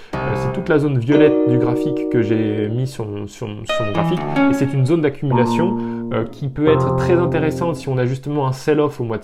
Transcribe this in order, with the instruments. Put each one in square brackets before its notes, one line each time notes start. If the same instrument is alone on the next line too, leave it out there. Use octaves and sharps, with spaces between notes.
[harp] C2
[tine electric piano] D#4 F#4 A#4 D5
[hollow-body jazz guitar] D#5
E3
D2
C#4
[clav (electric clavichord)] A#2 A5 A#5
F2 C3